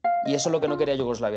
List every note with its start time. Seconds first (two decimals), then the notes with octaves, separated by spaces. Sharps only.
0.04 F5
0.25 D#5
0.45 G5
0.67 F4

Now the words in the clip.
Y eso es lo que no quería Yugoslavia.